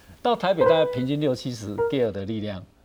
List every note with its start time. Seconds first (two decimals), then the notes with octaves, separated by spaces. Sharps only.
0.61 C5
0.66 B4
1.78 A#4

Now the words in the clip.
到台北大概平均六七十 g a 的力量，